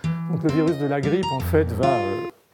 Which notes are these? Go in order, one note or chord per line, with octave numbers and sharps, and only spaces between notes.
E3
C4
D#5
G3
A#5
F2
F4